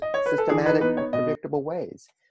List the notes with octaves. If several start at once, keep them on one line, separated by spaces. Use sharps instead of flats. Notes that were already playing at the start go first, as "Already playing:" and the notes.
D#5
C#5
B4
A4
E3 G#4
D#4 B4
B3 B4
B3 C#5
B2 D#5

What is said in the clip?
systematic, and predictable ways.